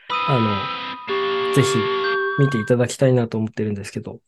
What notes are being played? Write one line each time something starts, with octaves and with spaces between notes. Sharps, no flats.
C4 B4 B5 D#6 E6 D#7
A#3 D4 G4 C#6
G6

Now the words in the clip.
あの、ぜひ見ていただきたいなと思ってるんですけど、